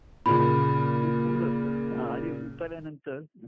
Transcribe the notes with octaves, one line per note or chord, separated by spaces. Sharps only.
A#2 C#3 B5